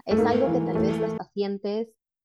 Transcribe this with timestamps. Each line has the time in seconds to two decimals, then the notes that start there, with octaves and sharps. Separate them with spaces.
0.11 A3
0.18 G#2 A#3
0.47 E3
0.75 E3 A3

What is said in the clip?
Es algo que tal vez las pacientes